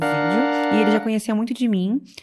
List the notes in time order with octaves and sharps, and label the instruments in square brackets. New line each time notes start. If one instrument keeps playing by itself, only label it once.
[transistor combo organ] D4 A#4 F5 F#5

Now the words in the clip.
vídeo, e ele já conhecia muito de mim,